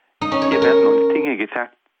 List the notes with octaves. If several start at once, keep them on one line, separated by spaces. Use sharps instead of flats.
D#4
C#4
C#5
A#4
A#4